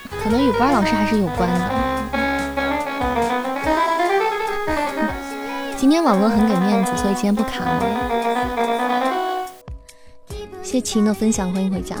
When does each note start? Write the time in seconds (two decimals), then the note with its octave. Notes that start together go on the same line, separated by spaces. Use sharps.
0.12 G#4
0.21 A4
0.29 A#4
0.38 B4
0.53 A#4
0.68 F4
0.82 D#4
1.27 B3
1.37 A#3
1.47 B3
1.59 B3
1.69 C4
2.13 C#4
2.57 C#4
2.71 D4
2.86 C#4
3.00 B3
3.15 A#3
3.29 B3
3.44 C4
3.55 C#4
3.66 D#4
3.77 E4
3.87 E4
3.99 F4
4.10 G4
4.20 A4
4.31 G#4
4.39 A4
4.48 G#4
4.67 D#4
4.76 D4
4.86 C#4
4.97 D#4
5.08 C#4
6.06 C4
6.12 C#4
6.16 C4
6.28 A#3
6.39 B3
6.50 C4
6.61 B3
6.71 A#3
6.83 B3
7.37 C4
7.52 B3
7.66 B3
7.81 A#3
7.95 B3
8.09 A#3
8.24 A#3
8.35 B3
8.46 B3
8.56 A#3
8.67 A#3
8.79 B3
8.89 B3
9.01 C4
9.11 F#4